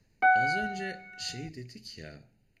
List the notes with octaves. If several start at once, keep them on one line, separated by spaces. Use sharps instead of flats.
F#5